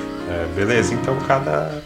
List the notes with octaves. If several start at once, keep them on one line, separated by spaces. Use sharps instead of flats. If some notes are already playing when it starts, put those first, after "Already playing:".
Already playing: A#2 F3 G#3 C#4 D#4 G#4 A#4
F4
C#4
D#4
F#2 C#3 F3 F4
D#4
D#4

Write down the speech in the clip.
É, beleza, então cada,